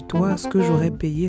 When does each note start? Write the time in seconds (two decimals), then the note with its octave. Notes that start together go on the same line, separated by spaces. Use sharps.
0.14 F2 E3 A3 E4
0.29 D4
0.44 C4
0.58 A#3
0.73 G2 D3 A3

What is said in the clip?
toi, ce que j'aurais payé,